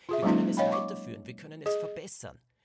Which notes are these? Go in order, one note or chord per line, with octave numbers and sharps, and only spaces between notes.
F4 G#4 E5
F#3 G#3 A#3 C#4 D#4 F4
C#5 D#5 F5 G5 B5
C#6 D6
G#4 D#5